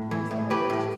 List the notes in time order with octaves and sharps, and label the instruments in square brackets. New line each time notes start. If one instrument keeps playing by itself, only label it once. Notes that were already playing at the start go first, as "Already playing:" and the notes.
Already playing: [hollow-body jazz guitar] A2
E3
A2
A2 G4 B4
A2